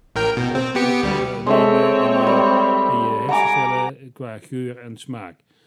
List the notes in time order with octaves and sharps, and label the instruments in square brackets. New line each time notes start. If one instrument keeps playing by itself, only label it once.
[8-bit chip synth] A1 A#4 G5
B2
C4
B3 G4 C#7
D2 G3
[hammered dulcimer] G#3 A4 E5 [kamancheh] C4 C#5
[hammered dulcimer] G3
[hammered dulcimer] F#5 G#5 [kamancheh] A#5 D6